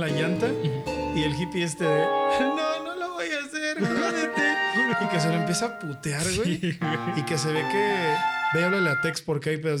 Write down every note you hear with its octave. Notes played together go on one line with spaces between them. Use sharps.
F#3 B3 D#4 G#4
A#2 D#3 A4
D2 B3 D4 C5 A5 A#5
D#3 C#4 G#4 C#5
A#3 D#5
G4 A#5
G#3 F5
A#2 G5
C3 A5
F5 F#5